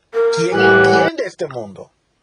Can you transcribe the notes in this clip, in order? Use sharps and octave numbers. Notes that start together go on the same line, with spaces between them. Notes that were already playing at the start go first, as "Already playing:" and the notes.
A#4
A2 E3 G3 G4 F#5 G#5